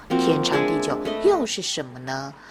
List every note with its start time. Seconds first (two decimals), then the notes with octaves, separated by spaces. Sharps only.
0.10 F3 A#3 C4 F#4
0.52 G#3 D4 G#4 E5
1.05 A3 B4 D#5